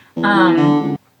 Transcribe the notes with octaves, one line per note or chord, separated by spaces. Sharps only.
E2
E3
D3
C#2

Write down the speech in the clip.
um,